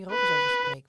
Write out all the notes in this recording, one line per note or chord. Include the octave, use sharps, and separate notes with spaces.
B4